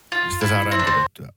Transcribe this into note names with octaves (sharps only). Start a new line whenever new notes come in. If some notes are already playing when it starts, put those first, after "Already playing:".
F4
E4
C4
D4
C4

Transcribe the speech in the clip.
sitä saa rämpytettyä.